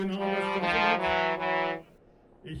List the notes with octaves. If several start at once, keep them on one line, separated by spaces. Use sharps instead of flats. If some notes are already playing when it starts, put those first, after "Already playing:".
F3 G3
D#3 F3
E3 F#3
E3 F#3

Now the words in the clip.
er was schaffen wird. Ich